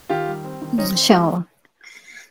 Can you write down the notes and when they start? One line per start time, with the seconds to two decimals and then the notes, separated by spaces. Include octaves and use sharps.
0.09 D#3 F4 G4
0.27 G3
0.44 C4
0.62 D#3
0.78 C4 C#4 D#4
0.95 C4
1.12 G#3 E4 F#4